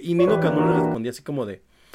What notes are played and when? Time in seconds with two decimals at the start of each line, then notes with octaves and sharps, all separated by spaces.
0.19 C#5
0.27 E3 G4 B4
0.43 A#3 D4
0.58 E3 F#4 A#4
0.73 A#3 D4 G4